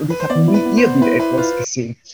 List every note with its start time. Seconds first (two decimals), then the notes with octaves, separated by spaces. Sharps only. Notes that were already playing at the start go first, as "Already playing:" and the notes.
0.10 B4
0.20 C5
0.30 B3 D5
0.48 E4
0.54 B4
0.66 B3
0.77 C5
0.83 B3
1.02 E4 B4
1.20 E4 B4
1.38 F4 B4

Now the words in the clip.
Und ich habe nie irgendetwas gesehen.